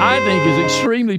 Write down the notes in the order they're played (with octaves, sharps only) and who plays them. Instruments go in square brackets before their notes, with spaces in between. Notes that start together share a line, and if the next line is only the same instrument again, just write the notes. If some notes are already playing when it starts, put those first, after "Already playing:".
Already playing: [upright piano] G2 A#3 C#4 [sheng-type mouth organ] C5
[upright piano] G3
G#4
C#3
D#4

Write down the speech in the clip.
I think is extremely